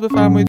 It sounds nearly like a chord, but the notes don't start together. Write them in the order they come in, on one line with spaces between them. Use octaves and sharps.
C#4 A2 F#3